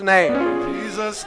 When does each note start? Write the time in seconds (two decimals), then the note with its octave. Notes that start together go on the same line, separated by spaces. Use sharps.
0.23 D5
0.29 B3
0.35 C#4
0.40 F4
0.46 G#4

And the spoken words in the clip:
name. In Jesus'